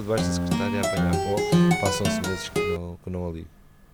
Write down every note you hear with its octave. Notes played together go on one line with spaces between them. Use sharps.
F2
A#3
E5
F2
G4
G#4
F3
F#5
B4
A3
A#4
G#4